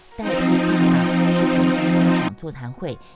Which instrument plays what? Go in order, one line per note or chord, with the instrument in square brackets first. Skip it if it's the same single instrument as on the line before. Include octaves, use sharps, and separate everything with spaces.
[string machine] F3 C4 D#4